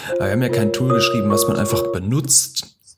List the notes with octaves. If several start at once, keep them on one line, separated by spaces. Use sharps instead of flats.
F4 C5
F4 A#4 C#5
F4 A#4 C#5 D#6
F4 A#4 C#5 C#6
F4 A#4 C#5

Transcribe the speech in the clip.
Aber wir haben ja kein Tool geschrieben, was man einfach benutzt